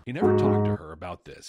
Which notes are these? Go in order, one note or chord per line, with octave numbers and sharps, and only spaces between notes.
G#2 F#4
G#2